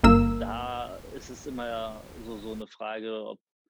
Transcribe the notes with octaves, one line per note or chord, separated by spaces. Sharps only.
G1 A#3 E6